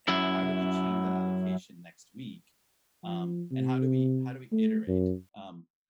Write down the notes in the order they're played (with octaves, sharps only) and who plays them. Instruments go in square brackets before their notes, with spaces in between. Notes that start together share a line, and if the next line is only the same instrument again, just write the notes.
[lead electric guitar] F#2 E4
[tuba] F3
C3
A3
F#2